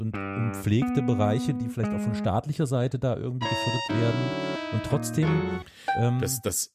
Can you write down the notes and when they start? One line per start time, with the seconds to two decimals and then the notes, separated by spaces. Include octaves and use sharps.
0.14 G2
0.82 B3
1.83 G#3
3.42 E4 C#5 A#5 B5
3.89 D3 F#3 C#4 D#4 E4
4.56 D#4
4.90 A#2
5.23 F2 F#3 G#3 F4 A4 F#5 C#6
5.88 G5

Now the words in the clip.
und umpflegte Bereiche, die vielleicht auch von staatlicher Seite da irgendwie gefördert werden. Und trotzdem. Ähm, das, das